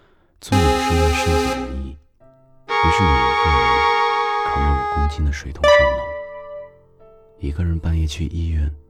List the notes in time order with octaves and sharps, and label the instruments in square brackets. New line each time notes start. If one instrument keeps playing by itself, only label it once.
[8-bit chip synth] C4 G#4
[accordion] G#4 [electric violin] A#4 C#6
[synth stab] D5 B5